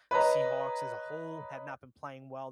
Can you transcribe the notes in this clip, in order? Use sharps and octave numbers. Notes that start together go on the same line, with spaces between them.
B4 C#5 D#5 A#5